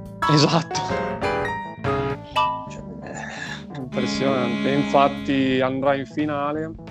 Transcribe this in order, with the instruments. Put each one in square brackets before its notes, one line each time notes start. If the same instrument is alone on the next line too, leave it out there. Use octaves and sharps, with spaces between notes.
[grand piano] A#5 B5 C#6 E6 G#6
F#4 A#5
D#1 F#3 G#3 C5 F5
E1 D4 G4 G#4 B4 D7
A#5 A#6
B1 C#3 G#4 D#6
[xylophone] D#5 A5 B5 D6
[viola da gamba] G#3 C#4